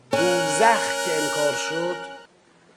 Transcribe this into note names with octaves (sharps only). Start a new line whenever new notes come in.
C#4 A#4 F#6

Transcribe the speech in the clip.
دوزخ که انکار شد